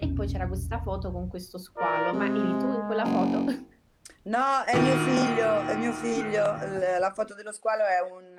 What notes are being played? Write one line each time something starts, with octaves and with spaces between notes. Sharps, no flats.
E1 A#1 C#4
F4 A#4 D5
C3 G#3
F#1
D2 A#2 D#3